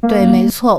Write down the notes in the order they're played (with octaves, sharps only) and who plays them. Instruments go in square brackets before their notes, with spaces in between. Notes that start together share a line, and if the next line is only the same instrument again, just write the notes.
[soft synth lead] A#3